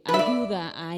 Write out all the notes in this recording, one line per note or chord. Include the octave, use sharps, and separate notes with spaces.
B4
E5
D5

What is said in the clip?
ayuda a